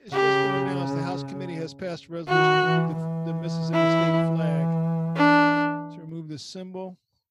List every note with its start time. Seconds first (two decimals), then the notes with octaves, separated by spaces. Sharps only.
0.12 C#3 G4
2.28 D#3 F#4
2.65 E3
3.01 E3
3.73 E4
5.16 D4